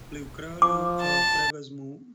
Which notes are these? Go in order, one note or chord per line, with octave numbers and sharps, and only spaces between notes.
F3 D6
A5